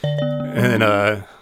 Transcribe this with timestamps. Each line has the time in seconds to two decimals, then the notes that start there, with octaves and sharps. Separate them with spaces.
0.04 D3 D5
0.18 B3 D5
0.40 B3
0.58 G3
0.76 D4